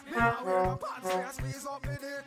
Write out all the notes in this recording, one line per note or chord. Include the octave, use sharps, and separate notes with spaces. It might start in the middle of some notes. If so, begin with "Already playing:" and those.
A#3
F#3
F#3